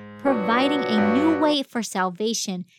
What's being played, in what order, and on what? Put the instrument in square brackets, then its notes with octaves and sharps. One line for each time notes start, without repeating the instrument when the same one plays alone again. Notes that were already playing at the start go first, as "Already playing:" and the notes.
Already playing: [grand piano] G#2
[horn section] A#2 F#3 B3 D4 F#4
[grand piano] G2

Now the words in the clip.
providing a new way for salvation.